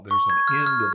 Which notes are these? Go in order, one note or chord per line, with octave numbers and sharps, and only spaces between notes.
C#6
G#6
F6
F6